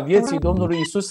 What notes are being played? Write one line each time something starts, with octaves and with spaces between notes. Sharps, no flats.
A#3
C#4
D2
G#2
B5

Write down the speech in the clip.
vieții Domnului Isus